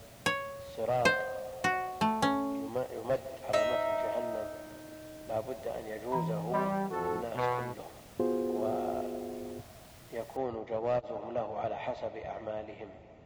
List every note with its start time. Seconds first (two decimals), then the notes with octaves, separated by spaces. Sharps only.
0.26 C#5
1.05 C5
1.64 F#4
2.01 A3
2.22 C#4
3.53 D#4 E5
6.12 E3 A#5 B5
6.52 G3 D#5 B5 C6
6.91 F2 F#4 A4
7.35 B2
8.19 B3 F4 F#4 G#4 C5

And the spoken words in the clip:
الصراط يمد على متن جهنم. لا بد أن يجوزه الناس كلهم ويكون جوازهم له على حسب أعمالهم.